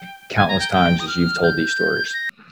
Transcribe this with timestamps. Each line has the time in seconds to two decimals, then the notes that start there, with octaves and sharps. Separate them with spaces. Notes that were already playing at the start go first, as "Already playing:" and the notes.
Already playing: G5
0.36 G#5
0.48 A#5
0.60 G5
0.72 G5
1.00 D#6
1.08 F6
1.43 G6
2.13 A#6